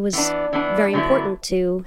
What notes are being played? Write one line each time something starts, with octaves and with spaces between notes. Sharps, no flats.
E3 B3 D4
E3 B3 D4
D3 F#3 B3 E4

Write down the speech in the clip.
was very important to